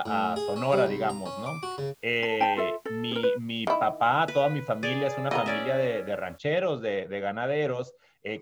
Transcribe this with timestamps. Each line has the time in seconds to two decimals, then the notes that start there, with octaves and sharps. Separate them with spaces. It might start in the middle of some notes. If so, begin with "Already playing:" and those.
0.06 A2
0.36 G#4
0.56 C#4
0.72 G3
0.86 C2
1.10 A#5
1.26 C#4
1.46 D6
1.63 F#4
1.78 C#3
2.23 A5
2.41 G5 A5
2.57 F4 A4 E5
2.85 A4
3.11 G#4 A#4
3.23 B4
3.67 D#3 E4
4.28 B4
4.83 G#4 D5
5.31 E3 B3 A#4 D#5
5.46 C#4 D5 E5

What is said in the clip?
a, Sonora, digamos, ¿no? Eh, mi, mi, papá, toda mi familia es una familia de, rancheros, de, ganaderos, eh,